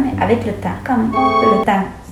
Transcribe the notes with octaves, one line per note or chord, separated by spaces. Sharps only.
G2
A3 C4 G#4 C#6